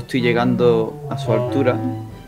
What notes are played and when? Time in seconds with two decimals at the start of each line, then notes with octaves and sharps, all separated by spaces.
0.16 E3
0.37 F#3
0.59 E3
0.82 D3
1.03 C#3
1.25 B2
1.47 A2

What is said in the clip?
estoy llegando a su altura.